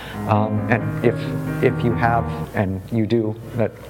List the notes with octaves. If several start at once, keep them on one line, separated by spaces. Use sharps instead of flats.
G#2
C4
A1
D#3
C#4
C3
D#3
E2
E2
D#2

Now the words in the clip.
Um, and if, if you have and you do, that